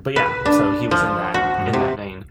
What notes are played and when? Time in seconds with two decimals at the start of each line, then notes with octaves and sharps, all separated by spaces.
0.16 B4
0.45 D4
0.91 F3
1.34 F#4
1.73 C3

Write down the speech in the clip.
But yeah, so he was in that in Mhm. that vein.